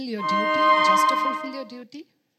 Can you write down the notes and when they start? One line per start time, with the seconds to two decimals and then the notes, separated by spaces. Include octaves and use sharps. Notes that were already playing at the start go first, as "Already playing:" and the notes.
0.21 D#4 C6